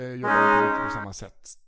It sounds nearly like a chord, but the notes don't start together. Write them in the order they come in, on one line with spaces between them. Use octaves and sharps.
G#3 C#4 D#4